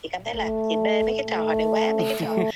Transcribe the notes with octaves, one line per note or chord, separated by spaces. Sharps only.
A3
A3
A3